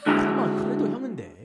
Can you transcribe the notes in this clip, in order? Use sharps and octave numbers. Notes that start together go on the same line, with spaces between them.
D3 G#3 D4 E4 F#4 A#5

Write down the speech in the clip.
Come on, 그래도 형인데.